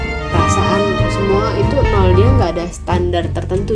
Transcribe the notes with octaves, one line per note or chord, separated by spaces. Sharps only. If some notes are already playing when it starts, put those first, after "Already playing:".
Already playing: D#3 F5
A1 G2 D3 A3 D#4 D#5
A2 F3 A3 C5
A#4
G1 G2 D#3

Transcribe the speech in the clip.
perasaan semua itu nol dia nggak ada standar tertentu.